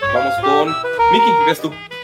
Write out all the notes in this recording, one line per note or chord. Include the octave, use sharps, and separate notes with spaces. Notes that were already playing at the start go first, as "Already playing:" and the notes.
C#5
F5
G4
E6
B4
A#4
A#4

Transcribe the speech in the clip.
Vamos con Miki, ves tú.